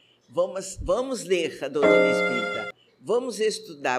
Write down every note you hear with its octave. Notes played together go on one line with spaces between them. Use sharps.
F#3 D4 D#4 G#4 C5 D#5 F5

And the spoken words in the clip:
Vamos, vamos ler a doutrina espírita, vamos estudar.